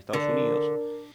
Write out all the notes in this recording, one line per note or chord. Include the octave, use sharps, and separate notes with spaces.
D3 A#4